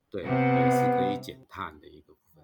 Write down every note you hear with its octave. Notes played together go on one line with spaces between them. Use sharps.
C3 B3